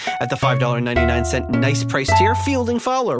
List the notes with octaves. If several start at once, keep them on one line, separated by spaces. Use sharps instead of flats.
F#5
C3 C#5
D#2 F4 E5 F#5
A#2 C#4
F#2 E5 A5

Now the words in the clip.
At the $5.99 Nice Price tier, Fielding Fowler,